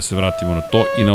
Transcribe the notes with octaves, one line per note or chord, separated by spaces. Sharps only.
E5
C#5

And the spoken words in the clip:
se vratimo na to i na